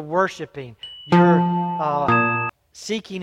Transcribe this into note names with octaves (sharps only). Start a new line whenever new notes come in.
F#7
F3 A5
A#2 D#6 G#6 E7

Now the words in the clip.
worshiping. You're uh, seeking